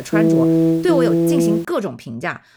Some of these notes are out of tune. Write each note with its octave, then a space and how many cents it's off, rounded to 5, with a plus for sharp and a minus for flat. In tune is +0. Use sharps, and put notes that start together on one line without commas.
E3 -15
E3 +25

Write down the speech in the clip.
穿着对我有进行各种评价。